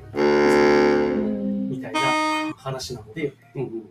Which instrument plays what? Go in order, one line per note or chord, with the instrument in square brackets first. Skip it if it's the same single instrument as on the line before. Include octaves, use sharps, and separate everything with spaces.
[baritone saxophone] D2
[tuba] C4
[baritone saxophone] D#4